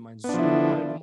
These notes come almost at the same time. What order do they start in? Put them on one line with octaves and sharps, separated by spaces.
B3 D4 F3 E4 D3